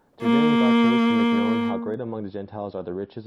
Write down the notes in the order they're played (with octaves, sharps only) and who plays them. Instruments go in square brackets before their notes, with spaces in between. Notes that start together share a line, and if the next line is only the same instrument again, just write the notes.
[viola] A#3